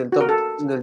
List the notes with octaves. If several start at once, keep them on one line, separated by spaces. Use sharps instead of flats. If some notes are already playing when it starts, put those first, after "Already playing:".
F#4
A#4
A4